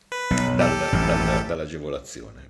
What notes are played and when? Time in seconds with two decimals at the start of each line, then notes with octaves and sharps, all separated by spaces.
0.12 B4
0.30 B1
0.59 G4 A4
0.92 A1 F#2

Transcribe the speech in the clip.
dal, dal, dall'agevolazione.